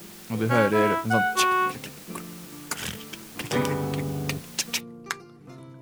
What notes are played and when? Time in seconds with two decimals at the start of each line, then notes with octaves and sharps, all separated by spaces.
0.50 C#4
0.73 E4
1.11 F#5
1.36 F#4
3.51 D2 G2 C#3 B3